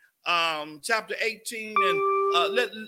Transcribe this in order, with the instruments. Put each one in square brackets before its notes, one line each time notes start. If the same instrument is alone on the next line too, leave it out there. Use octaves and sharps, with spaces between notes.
[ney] G4 [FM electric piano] D6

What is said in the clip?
um, chapter 18, and uh, let,